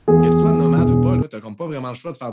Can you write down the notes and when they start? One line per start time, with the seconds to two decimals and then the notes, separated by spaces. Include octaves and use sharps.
0.08 E2 G#4
0.42 E2
0.77 E1